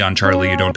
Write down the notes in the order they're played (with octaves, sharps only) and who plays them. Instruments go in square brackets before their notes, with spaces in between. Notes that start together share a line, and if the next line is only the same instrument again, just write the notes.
[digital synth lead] C#4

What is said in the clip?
on Charlie, you don't